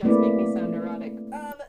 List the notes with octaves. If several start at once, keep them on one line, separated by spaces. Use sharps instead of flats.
A3 A#3 C4 E4 B4 D5